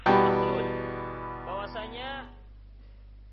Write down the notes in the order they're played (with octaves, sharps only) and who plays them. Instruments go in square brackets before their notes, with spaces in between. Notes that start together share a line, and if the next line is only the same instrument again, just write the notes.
[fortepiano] E2 B2 G3 G5